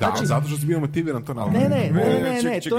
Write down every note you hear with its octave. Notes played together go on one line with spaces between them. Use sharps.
D3 F#6
A2 C3 D#3 E3 G3 A3
A3 A4 C5 D5 F5 G5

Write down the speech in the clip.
Da, znači, zato što si bio motiviran to na Ne, ne, ne, ne, ne, to